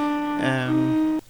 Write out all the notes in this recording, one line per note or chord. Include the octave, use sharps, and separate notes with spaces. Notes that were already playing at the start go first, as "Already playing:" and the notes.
Already playing: D4
D#4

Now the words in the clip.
Um,